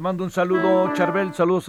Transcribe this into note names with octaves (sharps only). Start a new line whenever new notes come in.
A2 F#3 A3 E4
D4